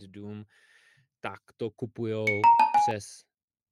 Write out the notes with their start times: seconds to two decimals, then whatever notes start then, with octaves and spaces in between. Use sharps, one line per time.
2.27 C#7
2.44 A#5
2.60 A5
2.74 G#5